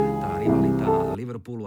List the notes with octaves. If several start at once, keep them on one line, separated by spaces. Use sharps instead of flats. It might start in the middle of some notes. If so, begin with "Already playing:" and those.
Already playing: C#2 C#3 E3 G#4
C2 C3 E3
A4